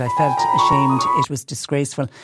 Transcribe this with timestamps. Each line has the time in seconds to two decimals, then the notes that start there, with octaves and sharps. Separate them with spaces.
0.06 B5
0.17 G#5
0.27 G5
0.37 A#5
0.48 B5
0.59 C#6
0.69 A#5
0.89 D#6
0.99 C#6
1.07 B5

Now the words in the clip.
I felt ashamed. It was disgraceful,